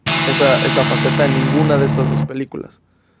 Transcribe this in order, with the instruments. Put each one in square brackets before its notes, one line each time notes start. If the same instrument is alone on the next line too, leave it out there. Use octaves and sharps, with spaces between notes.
[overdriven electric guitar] D2 E3